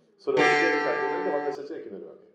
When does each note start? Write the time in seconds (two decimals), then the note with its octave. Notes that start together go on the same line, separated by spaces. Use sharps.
0.37 D3 G4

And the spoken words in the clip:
それを受けるか受けないか私たちが決めるわけ。